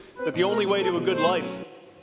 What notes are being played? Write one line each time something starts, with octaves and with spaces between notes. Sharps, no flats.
C4 B4
B2
A3 A#4
F#3
C4 A4
B2
A3 C5
F#3
C#4